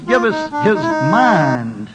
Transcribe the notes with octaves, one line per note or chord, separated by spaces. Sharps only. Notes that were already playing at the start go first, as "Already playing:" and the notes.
F4
D#4
D4
D#4
E4
D#4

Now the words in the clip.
give us His mind.